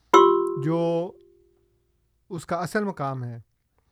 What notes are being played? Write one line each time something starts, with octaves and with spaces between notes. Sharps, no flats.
F4 G4 C6 C#6 E6